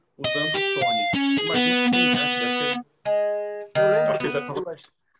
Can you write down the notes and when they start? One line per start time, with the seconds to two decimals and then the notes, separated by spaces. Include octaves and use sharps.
0.25 D#5
0.54 G4
0.82 F5
1.15 C#4
1.38 G#4
1.55 B3
1.93 B3
2.15 B3
3.05 G#3
3.75 D#3
4.20 B3